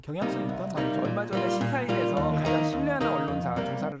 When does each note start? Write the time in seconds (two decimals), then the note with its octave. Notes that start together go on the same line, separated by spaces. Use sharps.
0.21 C3 G3 A#3 D#4
0.49 C2
0.77 C3 G3 A#3 D#4
1.05 A#2
1.33 G3 A#3 F4
1.61 A#2
1.88 G3 A#3 F4
2.17 D#2
2.45 D#3 A#3 D#4
2.73 D#2
3.01 D#3 A#3 D#4
3.28 F2
3.56 C3 G3 A#3